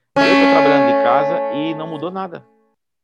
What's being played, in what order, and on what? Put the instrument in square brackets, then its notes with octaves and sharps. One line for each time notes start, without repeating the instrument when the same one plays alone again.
[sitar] A3 C#4